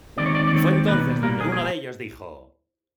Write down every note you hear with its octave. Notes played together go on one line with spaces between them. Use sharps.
D#2 D#3 G#3 C4 D5
C#5
D5
D5
D#2 D#3 G#3 C4 C#5
B2 G3 A#3 B4
B2 G3 A#3 A#4
G#4
G#4